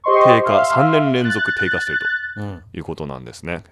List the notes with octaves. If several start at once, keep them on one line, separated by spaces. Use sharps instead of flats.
G4 C5 D#5 C6 C#6
E5 F5 C6
F#6 A6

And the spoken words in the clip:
低下3年連続低下してると。うんいうことなんですね。